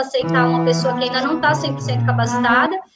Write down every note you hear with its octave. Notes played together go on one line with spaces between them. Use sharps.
E3
B3
C#3
A#2
B3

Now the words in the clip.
aceitar uma pessoa que ainda não está 100% capacitada,